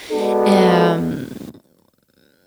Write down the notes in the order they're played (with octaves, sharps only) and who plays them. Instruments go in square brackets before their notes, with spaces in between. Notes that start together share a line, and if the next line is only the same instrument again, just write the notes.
[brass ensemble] G#3 B3 D4 F#4 A4